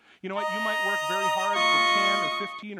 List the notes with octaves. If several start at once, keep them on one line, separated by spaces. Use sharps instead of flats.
D#5 A#5
F4 D#5 C#6